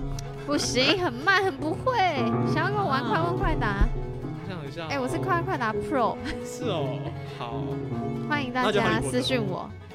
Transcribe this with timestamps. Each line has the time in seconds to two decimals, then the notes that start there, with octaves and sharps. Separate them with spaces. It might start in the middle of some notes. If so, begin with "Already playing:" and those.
Already playing: C#3
0.57 B2
0.68 C#3
1.58 B2
2.17 A#2
2.33 B2
2.41 D#3
2.46 C#3
3.06 D#3
3.21 B2
3.36 D#3
3.51 C#3
3.95 B2
4.24 D#3
5.09 B2
5.14 C#3
5.73 G#3
6.03 B3
6.32 B3
6.62 D#3
6.77 C#3
7.51 C#3
7.60 D#3
7.66 C#3
7.80 B2
7.91 A#2
8.01 C#3
8.70 C#3
8.84 B2
9.29 C#3